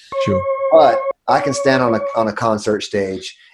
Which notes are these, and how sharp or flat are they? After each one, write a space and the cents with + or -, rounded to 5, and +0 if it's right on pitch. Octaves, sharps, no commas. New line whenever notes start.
C#5 -40
C#5 +20